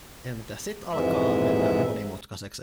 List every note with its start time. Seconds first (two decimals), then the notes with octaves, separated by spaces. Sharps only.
0.93 F2 G#2 C3 E3 G#3 E5